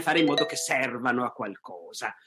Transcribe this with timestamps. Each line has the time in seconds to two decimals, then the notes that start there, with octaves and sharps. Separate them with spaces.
0.18 B4
0.28 F#5
0.38 E5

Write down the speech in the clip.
fare in modo che servano a qualcosa.